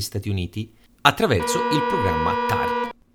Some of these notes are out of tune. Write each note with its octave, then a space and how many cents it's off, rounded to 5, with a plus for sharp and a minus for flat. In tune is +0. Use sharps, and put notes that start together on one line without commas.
A#3 +15 B4 -20